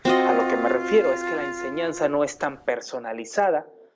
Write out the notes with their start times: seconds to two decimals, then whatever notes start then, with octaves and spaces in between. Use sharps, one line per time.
0.05 C4 F4 F#4 D#5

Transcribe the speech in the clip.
A lo que me refiero es que la enseñanza no es tan personalizada